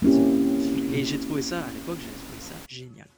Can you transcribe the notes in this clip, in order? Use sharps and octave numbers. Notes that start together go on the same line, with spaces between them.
A#3 C4 C#4 E4 G4